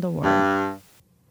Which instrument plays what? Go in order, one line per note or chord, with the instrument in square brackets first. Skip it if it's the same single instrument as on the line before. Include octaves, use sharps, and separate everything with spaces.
[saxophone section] G2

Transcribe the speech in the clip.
the world.